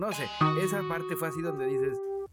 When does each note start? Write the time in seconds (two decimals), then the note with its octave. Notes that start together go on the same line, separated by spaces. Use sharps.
0.12 G#5 C6
0.41 D#3 F#4 C#6 D#6
1.46 G4